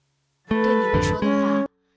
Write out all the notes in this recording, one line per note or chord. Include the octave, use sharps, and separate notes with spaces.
A3 A4 B4
G#1 F2 D3
G#3 C#4